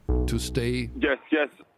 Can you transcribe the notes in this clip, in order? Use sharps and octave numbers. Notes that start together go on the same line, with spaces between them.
B1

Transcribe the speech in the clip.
to stay Yes, yes,